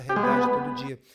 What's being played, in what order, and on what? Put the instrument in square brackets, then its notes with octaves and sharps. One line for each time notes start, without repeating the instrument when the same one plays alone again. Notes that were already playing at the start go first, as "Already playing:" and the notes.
[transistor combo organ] G4
G#3
B3